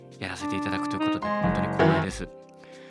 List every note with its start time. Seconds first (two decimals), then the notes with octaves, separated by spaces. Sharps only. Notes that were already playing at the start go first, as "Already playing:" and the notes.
0.41 D4
1.00 D#4
1.22 G#3 C6
1.44 F#1
1.79 F#2 D#3 E3